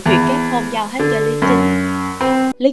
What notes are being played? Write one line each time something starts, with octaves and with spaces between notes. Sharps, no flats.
E2
D3
F#2
C4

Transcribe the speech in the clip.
chuyện kết hôn giao hết cho lý chính. Lý